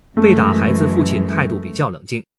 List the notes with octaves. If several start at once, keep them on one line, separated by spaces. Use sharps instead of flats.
F#2 E3 G#3 A3